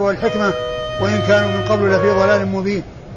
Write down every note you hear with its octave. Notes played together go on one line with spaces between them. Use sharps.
B4 D#5
G#2 F4 F#4
A#4 B4 C#5